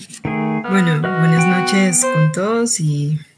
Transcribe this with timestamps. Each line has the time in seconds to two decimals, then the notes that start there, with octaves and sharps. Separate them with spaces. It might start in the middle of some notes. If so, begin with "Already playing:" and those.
0.25 D#3 A3 G#4
0.64 B3 F6
1.04 F#4 B4 D#5 F6
1.37 B3 G5
2.03 C5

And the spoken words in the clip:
Bueno, buenas noches con todos y